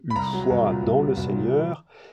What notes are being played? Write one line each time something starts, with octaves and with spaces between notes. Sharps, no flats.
B5
C2 A#5
F#3
C2
A#2
C2
F#3
C2
A#2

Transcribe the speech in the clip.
eut foi dans le Seigneur